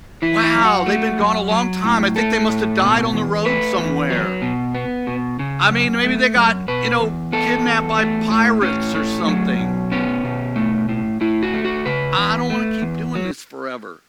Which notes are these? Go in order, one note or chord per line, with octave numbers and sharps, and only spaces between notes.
E3 E4
E4
F#2
F#4
A3
F#2
F#3
A2
A3 A4
A2
B2
E2
A3 B4
E2
F#3
B2
B3
B2
C#3
F#2
A3
F#2
B2 B4
E2
B3 A4
E2
A3
A2
A2 C#4
A3
F#3
B2
B3 C#4
B2
A3
A2
A2 E4
F#4
A3
F#4
C#3 B4
E2
A3
E2
F#3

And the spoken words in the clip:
wow, they've been gone a long time. I think they must have died on the road somewhere. I mean, maybe they got, you know, kidnapped by pirates or something. I don't want to keep doing this forever.